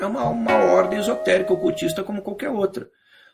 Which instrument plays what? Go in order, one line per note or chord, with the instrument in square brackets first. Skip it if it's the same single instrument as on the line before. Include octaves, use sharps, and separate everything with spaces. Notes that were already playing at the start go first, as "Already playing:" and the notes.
[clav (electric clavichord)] C#4 F#4 [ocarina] D#5